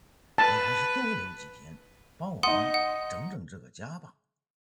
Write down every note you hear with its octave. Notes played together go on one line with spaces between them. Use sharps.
B4 A5
D#4 F#5 C6 D#6
F#5